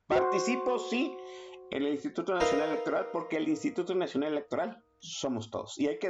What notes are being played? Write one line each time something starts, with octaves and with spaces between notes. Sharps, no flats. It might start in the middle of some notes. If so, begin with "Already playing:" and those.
F#4 C5
D#4 A#4 B4 E5 F5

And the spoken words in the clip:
Participo, sí, en el Instituto Nacional Electoral porque el Instituto Nacional Electoral somos todos y hay que